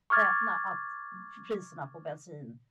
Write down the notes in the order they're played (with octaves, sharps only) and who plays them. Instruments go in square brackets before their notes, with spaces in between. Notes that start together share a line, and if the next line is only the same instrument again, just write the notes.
[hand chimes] C#6 D6 F6 G#6 A6